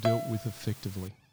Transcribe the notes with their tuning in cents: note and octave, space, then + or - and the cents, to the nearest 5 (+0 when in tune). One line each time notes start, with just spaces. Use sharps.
E5 +30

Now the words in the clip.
dealt with effectively.